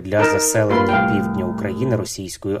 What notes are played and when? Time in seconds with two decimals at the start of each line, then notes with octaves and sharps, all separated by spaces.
0.19 D#4 A#4 A5
0.69 A#3 F4 B4 F5 B5 C6
0.89 C2 A2 F5 G5